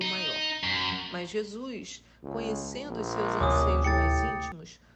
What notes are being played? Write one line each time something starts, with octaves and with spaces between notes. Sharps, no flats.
D#4
F#2
C#2
A#1
D2 C3 E3 C#4 D6 D#6
A2 G4 A6 C#7